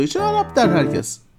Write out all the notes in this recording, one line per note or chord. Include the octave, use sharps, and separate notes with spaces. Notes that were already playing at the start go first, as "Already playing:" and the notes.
E2
D3 A3 E4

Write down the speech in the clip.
için Arap der herkes.